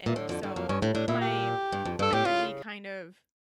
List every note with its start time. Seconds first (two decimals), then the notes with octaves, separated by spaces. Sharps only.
0.06 A#2 E3
0.16 A2 D3
0.29 F2 D3
0.42 G2 D3
0.56 F2 A#3
0.69 G2 C#4
0.82 A2
0.95 A2 D4
1.08 A#2 E4
1.21 G4
1.72 G2
1.86 F2
1.99 G2 A4
2.13 A2 G4
2.25 C#3 F4